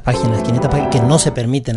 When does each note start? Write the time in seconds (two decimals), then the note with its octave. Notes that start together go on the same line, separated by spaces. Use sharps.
0.13 F#2 A4 C5
0.35 E3 A3
0.57 E1 G4 B4
0.68 D5 F#5
0.80 D2 C3 E5 G5
0.91 D5 F#5
1.02 C2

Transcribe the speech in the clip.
páginas, 500 páginas, que no se permiten